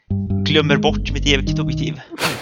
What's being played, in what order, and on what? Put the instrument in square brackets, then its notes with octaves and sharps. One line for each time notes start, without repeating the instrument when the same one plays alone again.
[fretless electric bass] G2
G2
D#3
G#3
G1
G1
G2
D#3
B1